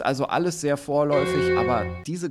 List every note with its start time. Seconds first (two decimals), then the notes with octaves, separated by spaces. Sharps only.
1.13 F2 F#4 C5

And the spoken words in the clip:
also alles sehr vorläufig, aber diese